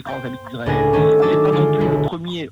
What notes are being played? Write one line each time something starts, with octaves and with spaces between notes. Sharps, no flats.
C5 G5
C#2 A2 D4 F#5 G#5 A#6
D#3 G3 A3 C#4 D4
F#3 A4 D#5 D6 E6
D3 G#3 D4 F4
D#1 B1 E4